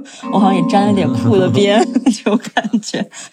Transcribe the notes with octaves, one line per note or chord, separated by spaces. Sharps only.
G3 A#3 C4 C#4 A#4 C#5